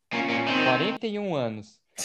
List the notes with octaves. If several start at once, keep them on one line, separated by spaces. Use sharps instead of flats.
A#2 C#4
A#2
D#3 C4